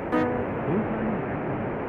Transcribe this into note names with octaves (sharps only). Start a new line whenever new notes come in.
B3 D#4